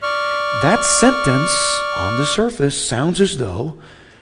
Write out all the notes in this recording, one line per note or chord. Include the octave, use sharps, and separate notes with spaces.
D5 C#6 F6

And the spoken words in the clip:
That sentence on the surface sounds as though